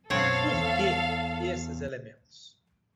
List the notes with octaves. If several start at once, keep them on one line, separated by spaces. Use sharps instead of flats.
B1 F#2 C4 A4 C#5 F5 F#5
E2